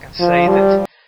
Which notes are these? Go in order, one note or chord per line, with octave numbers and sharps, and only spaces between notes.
F3
G3